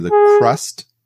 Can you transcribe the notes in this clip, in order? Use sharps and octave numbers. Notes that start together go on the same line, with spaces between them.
G#4